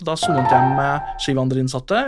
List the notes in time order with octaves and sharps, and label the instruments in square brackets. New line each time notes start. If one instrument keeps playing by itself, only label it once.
[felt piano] F5
E6
A#5
A5
G5